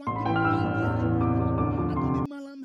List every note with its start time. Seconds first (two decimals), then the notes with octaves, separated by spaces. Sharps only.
0.07 A1 C6
0.16 B5
0.26 E3 G5
0.36 F6
0.44 G2 E6
0.64 A1
0.82 E2
1.01 E3
1.20 C3 D6
1.39 E2
1.58 D2 D6
1.78 F3
1.96 C3 C6